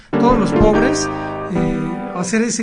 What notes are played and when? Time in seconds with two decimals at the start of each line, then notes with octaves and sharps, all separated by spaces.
0.13 D3 G3 A#3 C#4 D4
0.52 D3 G3 A3 A#3 F4
0.73 G#1 D#4 G4 G6
1.55 G3 B3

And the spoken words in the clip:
todos los pobres, eh, hacer ese